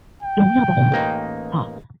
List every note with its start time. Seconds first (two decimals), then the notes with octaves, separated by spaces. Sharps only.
0.23 G5
0.92 A1 A#3 D#4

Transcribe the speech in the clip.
荣耀的火啊！